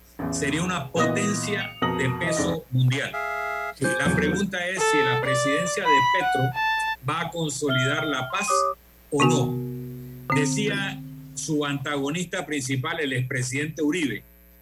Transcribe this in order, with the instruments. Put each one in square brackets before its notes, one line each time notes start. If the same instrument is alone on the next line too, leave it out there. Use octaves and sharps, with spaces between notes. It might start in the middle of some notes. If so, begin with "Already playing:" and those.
[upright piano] A1 E2
A#2 E3 B3 D#5 D#6 A#6
C#7 F7
F2 B2 A#4 D#6 A#6 F#7
E3 D#5
F1 G#2 D5 A#6
[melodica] G#4 E5 F5
[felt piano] C5 [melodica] G#5 D6 [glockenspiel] G6
[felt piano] E2 F#3
[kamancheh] A4
D5
B5
F#5
A5
[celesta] E5 F6 G7
C6 D#7
G4 C#5 D6 D#6
[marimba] C3 B3 F#4 G#5
D3 C4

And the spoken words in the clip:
sería una potencia de peso mundial. La pregunta es si la presidencia de Petro va a consolidar la paz o no. Decía su antagonista principal, el expresidente Uribe,